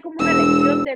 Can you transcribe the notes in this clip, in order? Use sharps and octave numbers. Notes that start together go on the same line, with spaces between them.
E1 E6